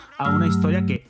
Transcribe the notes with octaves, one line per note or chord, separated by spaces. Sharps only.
G2 F#3 A3 E6 F6